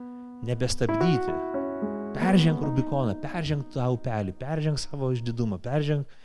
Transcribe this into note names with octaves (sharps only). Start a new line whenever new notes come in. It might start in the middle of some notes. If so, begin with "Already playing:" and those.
Already playing: B3
E4
F#4
E4
C#4
G#3
A#3
B3
D#4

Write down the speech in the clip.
nebestabdyti, perženk Rubikoną, perženk tą upelį, perženk savo išdidumą, perženk